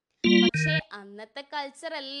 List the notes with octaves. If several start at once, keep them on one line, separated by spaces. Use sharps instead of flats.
G3 A#3 F4
D#3